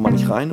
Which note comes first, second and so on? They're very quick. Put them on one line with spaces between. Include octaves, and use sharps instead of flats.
A#3 C3 G3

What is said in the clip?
mal nicht rein?